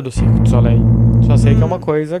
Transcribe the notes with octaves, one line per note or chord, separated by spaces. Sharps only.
A#1 A2